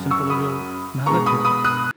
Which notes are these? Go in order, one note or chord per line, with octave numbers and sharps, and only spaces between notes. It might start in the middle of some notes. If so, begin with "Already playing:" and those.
Already playing: F#2 C#3 F#3
C#6 E6
B5 D#6
B2 G#3 B3 A#5 C#6
B5 D#6
B5 D#6
D#6 F#6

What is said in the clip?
som položil na začiatok.